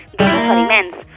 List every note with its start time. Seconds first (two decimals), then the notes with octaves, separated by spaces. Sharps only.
0.20 G3
0.27 E4
0.34 A#3